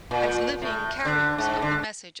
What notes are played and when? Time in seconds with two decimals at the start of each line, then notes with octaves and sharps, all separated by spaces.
0.11 A#2
0.62 A2
1.05 D3
1.38 G#2
1.62 D3